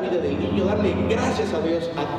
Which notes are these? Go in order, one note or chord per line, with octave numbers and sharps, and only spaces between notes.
F2 G#2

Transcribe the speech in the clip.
vida del niño, darle gracias a Dios a